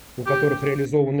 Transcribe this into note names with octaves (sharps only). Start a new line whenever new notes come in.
G4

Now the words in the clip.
у которых реализовано